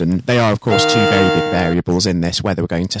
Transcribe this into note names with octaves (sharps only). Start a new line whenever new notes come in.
D#3 F5